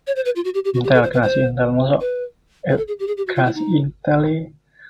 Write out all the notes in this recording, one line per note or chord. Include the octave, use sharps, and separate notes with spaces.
C#5
C5
B4
F4
F#4
G4
G4
F#4
G4
A4
C5
B4
C5
B4
G#4
A4
G#4
G4
G#4
G4
F#4
F4
E4
D#4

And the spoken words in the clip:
Intel generasi Intel. Masuk eh, generasi Intel